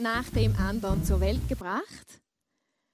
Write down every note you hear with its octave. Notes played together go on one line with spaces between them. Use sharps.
F4
D#1 G#2
G3
D#3 E3
D2
A#1